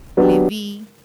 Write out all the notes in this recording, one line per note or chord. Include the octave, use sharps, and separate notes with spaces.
F#3 B3 D4 G4